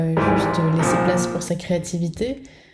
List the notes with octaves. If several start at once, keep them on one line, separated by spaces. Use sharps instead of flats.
G#1 G#2 E3 G3
C2 A#2 F3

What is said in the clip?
juste laisser place pour sa créativité